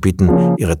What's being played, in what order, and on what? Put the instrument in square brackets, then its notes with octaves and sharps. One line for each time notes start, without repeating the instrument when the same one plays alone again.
[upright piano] C#3 F3 A#3 C#4